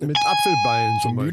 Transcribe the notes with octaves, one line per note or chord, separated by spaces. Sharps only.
G#5